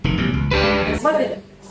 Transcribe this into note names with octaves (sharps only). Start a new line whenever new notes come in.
F1 D#3
A1 B2 G3
C#2
C#2 D4 G4 B4
G#3
D2